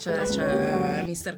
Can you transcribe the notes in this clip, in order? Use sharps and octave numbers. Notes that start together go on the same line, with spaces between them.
G#3 B4
B4
C#2
C#5
A#3 G4
F#3 F#4